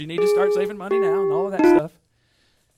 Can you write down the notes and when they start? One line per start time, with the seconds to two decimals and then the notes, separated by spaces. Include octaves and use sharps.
0.18 G#4
0.91 G4
1.59 D#4
1.64 F4